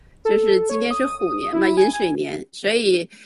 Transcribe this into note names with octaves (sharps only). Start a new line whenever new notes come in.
A4
C#5
D#6
E4
G#5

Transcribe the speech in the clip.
就是今天是虎年嘛，寅水年，所以